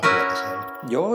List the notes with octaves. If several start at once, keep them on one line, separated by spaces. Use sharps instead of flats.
C#4 E4 F#4 A#4 B4